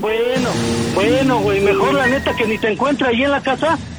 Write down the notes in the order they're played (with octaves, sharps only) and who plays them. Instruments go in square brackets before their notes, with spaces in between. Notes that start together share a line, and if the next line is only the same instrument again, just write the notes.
[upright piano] A#4
A#2
D3
G4
A#6
B5